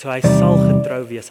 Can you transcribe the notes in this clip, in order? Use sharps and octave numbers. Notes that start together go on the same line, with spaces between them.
E2 C3 D#3 G3 D5